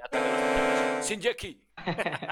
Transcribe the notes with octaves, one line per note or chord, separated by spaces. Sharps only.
D3 E3 A#3 C4 C#4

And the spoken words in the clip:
Ataque a los Titanes. ¡Shinjeki!